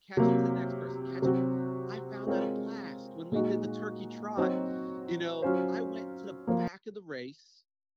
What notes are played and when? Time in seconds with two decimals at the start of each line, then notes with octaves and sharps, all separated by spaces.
0.17 C3 F#3 A#3
1.22 C3 F#3 C4 F#4
2.27 G#3 C4 F4 A#4 C#5
3.32 A#2 G#3 D#4 F#4
4.37 F#3 C4 D#4 F#4 C#5
5.42 F#3 C#4 F4 C5
6.47 F3 A#3